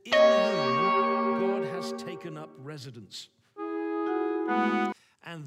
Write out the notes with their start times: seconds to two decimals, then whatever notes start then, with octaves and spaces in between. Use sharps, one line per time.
0.13 A#3 G4 C#5 D#5
3.58 E4 G#4
4.06 F4 F#4 F#5
4.48 G#3 A3 B3 F#4 F#5